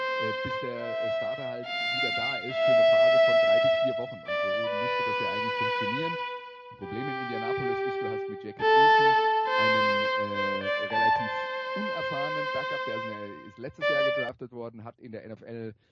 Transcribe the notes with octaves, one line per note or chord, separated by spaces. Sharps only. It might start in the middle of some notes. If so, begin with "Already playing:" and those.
Already playing: C5
E5
F5
E5
D5
B4
G4
A4
C5
C5
D5
A5
C5
D5